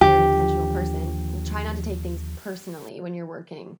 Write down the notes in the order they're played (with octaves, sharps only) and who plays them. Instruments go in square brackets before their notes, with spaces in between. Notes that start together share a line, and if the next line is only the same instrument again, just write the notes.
[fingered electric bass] D#2 D3 F3 [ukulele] G4